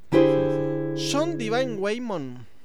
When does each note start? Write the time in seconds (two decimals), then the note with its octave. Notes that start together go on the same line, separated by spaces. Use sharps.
0.12 D3 E4 G4 G#4 C5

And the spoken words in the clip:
sí, sí. John Divine Waymon,